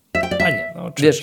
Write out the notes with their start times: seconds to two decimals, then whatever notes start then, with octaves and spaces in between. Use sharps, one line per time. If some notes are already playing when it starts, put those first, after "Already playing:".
0.15 E5
0.23 G5
0.31 D5
0.40 E5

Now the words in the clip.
A nie, no oczywiście.